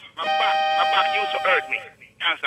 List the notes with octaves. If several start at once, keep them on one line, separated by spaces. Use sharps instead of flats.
D#5 G5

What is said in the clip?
my back, my back used to hurt me. You?